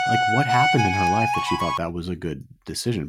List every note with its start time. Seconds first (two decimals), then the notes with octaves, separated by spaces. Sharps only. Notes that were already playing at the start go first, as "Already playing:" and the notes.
Already playing: F#5
0.48 F#5
0.77 G#5
0.91 G#5
1.34 C#6
1.47 B5
1.59 C#6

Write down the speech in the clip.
Like, what happened in her life that she thought that was a good decision?